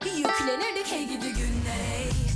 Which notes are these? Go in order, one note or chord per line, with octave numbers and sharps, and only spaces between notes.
G4 A4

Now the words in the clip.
yüklenirdik hey gidi günler ey